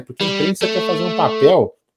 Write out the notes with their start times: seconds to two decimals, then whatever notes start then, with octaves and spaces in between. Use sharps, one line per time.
0.21 G3
0.62 A3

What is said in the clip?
Porque a imprensa quer fazer um papel